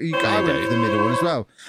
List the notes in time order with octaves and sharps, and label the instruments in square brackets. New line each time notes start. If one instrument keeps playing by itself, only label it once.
[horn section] E4 C5 C#5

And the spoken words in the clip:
you, I Find went for the middle one as well.